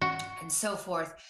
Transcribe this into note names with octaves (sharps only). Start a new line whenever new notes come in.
F#4